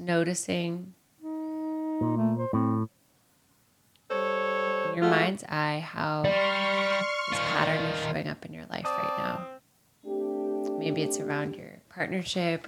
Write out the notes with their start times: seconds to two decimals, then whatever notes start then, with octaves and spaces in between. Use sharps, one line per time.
1.20 D#4
2.01 A#2
2.17 A3
2.39 C5
2.53 A2 C4
4.11 G3 A4 C5 C#5
5.02 G#3 A3 F4 F#4
6.25 G3 D5 C6 C#6 F6
7.33 D#3 F4
8.85 C4 D5 A5 D#6
10.05 A3 C4 D4 G4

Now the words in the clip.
noticing in your mind's eye how this pattern is showing up in your life right now. Maybe it's around your partnership